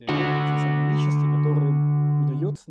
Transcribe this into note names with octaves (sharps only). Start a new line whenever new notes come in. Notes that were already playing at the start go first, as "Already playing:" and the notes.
D3 F#4